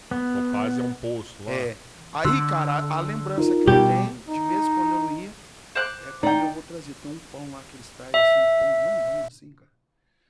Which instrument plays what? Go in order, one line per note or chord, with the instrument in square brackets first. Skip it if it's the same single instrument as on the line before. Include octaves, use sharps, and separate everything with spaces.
[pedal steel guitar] B3
[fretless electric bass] D3 [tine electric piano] C6 E6 F#6
[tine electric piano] D#4 F4 A#4
[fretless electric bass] B2 G3 [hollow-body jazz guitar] G4
[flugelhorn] D#4
[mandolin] C5 D6 F#6
[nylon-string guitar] D#4 [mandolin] D5 G5
[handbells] E5